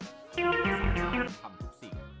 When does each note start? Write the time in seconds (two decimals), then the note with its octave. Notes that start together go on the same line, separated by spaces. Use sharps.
0.38 F4
0.52 A#4
0.65 G3
0.83 F#1
0.95 F3
1.13 B3